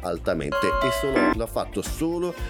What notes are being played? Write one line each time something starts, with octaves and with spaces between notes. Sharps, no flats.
C#5 C6 F6
E5
B3 D4 D#4 F4 G4 A6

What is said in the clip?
altamente e solo, l'ha fatto solo